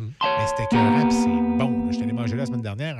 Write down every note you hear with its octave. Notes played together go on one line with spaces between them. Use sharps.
C#5 E5 A5 C6
A#3 B3 G4 A#5